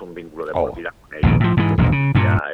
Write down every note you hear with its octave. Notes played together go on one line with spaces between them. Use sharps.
A#1 D#2 G#2 B2
A2 F3
G#2 E3
E1 A#1 F2 A#2
C#3
G2 A#2